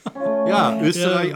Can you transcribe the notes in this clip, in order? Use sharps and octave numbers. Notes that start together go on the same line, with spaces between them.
A3 C#4 F4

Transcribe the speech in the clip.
Ja, Österreich, Ja.